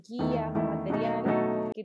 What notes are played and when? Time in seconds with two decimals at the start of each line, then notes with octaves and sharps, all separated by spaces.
0.19 E2 D#3 A3 E4
0.55 E2 D#3 A3 E4
0.90 B2 F#3 A3 D#4 A4
1.25 B2 F#3 A3 D#4 A4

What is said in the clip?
guías o material que